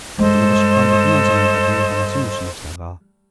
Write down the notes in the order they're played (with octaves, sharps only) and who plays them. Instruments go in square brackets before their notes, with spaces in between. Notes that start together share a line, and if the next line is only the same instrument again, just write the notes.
[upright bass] G2 G#3 [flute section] A4 C5 D#5